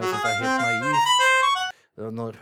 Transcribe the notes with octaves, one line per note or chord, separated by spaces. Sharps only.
F#3
G#4
F5
C4
F5
C5
A#5
B5
C5
C#6
F#5